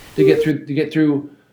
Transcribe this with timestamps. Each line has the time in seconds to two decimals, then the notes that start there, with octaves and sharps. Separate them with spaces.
0.18 G4
0.36 A#4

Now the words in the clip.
to get through to get through